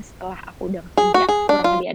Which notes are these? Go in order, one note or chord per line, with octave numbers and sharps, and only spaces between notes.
G#4
F#4
G#4
D4
F4